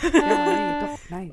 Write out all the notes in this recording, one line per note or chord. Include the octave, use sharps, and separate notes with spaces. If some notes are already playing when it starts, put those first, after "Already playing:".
D4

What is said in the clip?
Ja, nee, doch, nein.